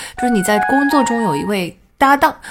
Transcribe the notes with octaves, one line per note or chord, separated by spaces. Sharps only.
F#5
G#5
A#5